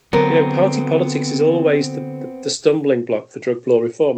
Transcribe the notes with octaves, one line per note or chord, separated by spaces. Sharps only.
D3 F#3 B3 C4 A#4